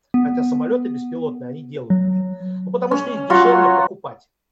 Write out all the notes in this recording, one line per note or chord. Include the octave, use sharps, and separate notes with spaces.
B3
F#3
C#4
F#3 F4 F#4 C#6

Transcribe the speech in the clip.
хотя самолеты беспилотные они делают уже. Ну, потому что их дешевле покупать